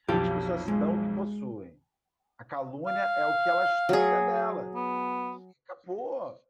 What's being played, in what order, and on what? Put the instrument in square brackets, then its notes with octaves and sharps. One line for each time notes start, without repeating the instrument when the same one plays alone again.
[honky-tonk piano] B1 F2 [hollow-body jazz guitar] G4 A5
[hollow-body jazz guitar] G#3
[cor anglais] F5
[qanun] F#3 G#4
[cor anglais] B3